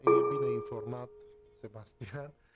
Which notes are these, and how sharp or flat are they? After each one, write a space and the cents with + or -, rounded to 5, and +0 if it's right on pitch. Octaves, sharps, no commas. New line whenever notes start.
G#4 +15